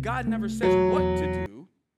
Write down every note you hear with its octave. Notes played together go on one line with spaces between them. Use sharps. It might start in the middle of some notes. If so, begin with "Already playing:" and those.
Already playing: C2 B2
A3
E1 F#3
E2